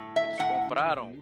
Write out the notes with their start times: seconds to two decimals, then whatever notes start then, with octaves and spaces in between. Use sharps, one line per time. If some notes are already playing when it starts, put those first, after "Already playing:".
Already playing: A2
0.16 E5
0.39 A2 F#5